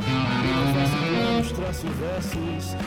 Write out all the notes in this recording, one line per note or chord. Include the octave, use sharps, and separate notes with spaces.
C3
B2
C3
C#3
C#3
D3
E3
A#3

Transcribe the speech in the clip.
Eu não faço planos, traço versos.